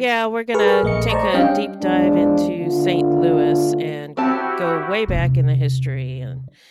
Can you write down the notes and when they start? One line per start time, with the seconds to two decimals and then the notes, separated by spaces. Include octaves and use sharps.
0.54 G#4 A#4 B4 C#6 F6
0.83 A#1 A3 D#5 C#7
1.09 C5 D5 D#5 A5 A#5 C#6
1.34 G3 C#4 D4 D#5 F5 G5
1.81 E2 F3 G#3 D4
2.57 D3 A3 B3 D4 F4
4.17 C4 E4 F#4 G4 A5
5.08 D#2 C3